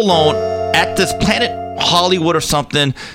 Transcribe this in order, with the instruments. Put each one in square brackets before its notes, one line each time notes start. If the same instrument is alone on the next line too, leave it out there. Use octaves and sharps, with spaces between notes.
[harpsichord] F#2 A3 [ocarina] F5